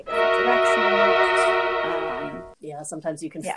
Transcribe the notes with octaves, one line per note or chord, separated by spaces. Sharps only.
F#4 A#4 D#5 E5